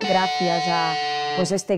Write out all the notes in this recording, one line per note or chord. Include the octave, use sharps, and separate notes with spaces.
A4 F#5